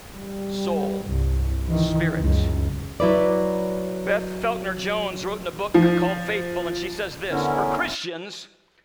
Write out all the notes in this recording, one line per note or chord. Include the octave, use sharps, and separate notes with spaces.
G3
C2 G2
D#3 E3
C#2 F#2
F#3 E4 B4 D5
F3
D3 B3 C#4 E4 A#4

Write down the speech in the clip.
soul, and spirit. Beth Felker Jones wrote in a book called Faithful, and she says this For Christians,